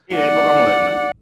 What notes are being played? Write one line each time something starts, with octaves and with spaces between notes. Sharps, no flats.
D5 F#5